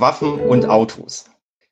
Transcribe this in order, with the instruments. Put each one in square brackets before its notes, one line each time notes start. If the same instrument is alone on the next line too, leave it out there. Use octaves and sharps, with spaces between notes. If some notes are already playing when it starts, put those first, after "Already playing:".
[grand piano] D3 [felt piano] A4
[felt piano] B4
[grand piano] A3
[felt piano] A4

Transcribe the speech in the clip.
Waffen und Autos.